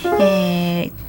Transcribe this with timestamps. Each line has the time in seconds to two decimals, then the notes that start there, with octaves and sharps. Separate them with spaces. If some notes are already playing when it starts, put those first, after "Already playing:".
0.04 F4
0.12 G#4
0.20 D5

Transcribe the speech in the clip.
えー、